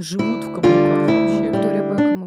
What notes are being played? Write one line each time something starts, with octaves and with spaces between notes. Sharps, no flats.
D2 E4
D3 G3 F4
D2 E4
D3 G3
D4